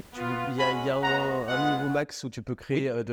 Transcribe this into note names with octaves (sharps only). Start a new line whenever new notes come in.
B3 F4
G#3 C#4 F#4 G#5 B5
G#3 B3 F#4 F#5 A#5
G#3 B3 F4 D#5 F#5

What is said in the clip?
il y a, y a un, un niveau max où tu peux créer euh, de